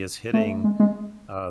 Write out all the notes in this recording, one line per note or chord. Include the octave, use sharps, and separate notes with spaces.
A3
G#3
G#3